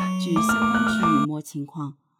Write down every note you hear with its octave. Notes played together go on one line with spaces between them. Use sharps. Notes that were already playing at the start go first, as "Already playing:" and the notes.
Already playing: F#3 C#6
A3 D6
F6
D6
F#6
F6
D6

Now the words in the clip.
去相关区域摸情况，